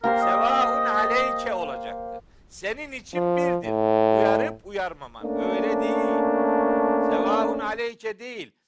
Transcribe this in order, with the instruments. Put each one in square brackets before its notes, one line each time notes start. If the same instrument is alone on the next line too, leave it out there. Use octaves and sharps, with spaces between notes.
[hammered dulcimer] A#3 G4 C5 [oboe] A#4
[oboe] D#5
[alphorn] F3
A2
[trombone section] A3 A#3 C#4 D4